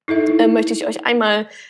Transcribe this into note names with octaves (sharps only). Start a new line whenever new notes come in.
D#4 E4 A4 E5